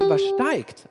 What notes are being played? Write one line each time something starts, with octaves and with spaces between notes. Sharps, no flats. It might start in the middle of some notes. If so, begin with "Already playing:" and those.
G4